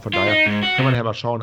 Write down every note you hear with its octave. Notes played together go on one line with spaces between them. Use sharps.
F4
D#4
G#2
F#4
C3